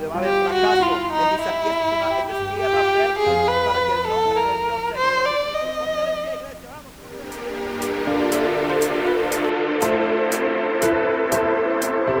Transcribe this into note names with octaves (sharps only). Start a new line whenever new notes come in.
G4
F#4
F4
D#4
E4
G4
G4
G#4
B4
A4
A#4
C5
D5
D#5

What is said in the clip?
demás ven fracaso. Él dice aquí, esto es, una, esto es tierra fértil para que el nombre de Dios se glorifique. Ponte de pie, iglesia, vamos.